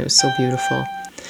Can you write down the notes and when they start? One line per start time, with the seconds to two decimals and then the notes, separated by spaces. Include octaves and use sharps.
0.19 G5
0.57 G5